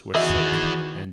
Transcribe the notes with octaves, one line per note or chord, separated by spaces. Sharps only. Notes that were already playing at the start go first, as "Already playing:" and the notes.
D#3 E3 F#4 G#4 D#5 E5